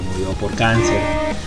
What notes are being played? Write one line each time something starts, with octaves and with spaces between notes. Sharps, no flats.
D4 D#4 F4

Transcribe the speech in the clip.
murió por cáncer.